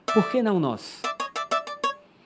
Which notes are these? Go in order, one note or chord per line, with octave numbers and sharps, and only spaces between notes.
D5 E5
D5 E5
C#5 D#5
D5 E5
D5 E5
D5
C#5